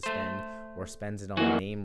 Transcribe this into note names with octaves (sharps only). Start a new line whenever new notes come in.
A3 C5
E3 A#3 F#4 F#5 G#5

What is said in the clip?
spend or spends it on name